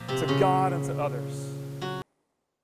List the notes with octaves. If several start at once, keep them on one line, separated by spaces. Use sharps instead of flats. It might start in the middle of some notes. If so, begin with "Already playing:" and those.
Already playing: A#2 F3
C3 C4
C#3 C#4
F#3 F#4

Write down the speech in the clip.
to God and to others.